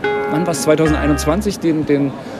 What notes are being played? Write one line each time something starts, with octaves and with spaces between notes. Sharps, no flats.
C#4 G#4 F#6
C#2 G4 D#5 F5 G#6